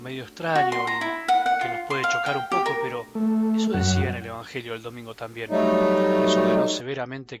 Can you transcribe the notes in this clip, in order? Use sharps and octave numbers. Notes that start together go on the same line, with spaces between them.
F#4
C6
A#5
E4
F#5
F#5
F4
C6
F5
G5
G4
A#4
A3
F#2 F#5
F#3 G3 A3 D#4